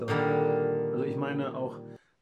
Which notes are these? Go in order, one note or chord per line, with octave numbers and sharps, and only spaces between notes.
A#2 D3 D#3 G3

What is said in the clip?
doch. Also ich meine auch,